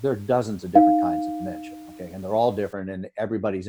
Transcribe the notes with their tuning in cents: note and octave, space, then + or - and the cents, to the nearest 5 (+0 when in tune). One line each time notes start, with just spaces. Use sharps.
D#4 +0 F5 +0